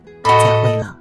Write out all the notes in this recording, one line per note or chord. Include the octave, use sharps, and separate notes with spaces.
A2 F#4 A4 D#5 B5